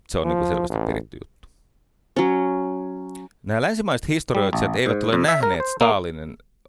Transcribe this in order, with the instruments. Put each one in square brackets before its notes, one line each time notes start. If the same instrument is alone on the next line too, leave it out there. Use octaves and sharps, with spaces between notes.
[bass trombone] F3
A1
[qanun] F#3 C#4
[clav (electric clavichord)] G3
A1
G#2
F2
E5
A#4
C5
A#3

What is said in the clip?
se on niin kuin selvästi peritty juttu. Nämä länsimaiset historioitsijat eivät ole nähneet Stalinin